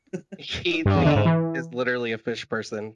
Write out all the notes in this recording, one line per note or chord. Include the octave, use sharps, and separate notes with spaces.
G2
E2
D3
G#2
E3